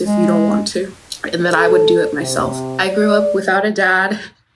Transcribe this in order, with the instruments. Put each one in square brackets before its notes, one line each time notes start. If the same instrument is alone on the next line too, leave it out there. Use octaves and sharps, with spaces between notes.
[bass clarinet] G#3
[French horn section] A4
C3
D5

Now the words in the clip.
if you don't want to, and that I would do it myself. I grew up without a dad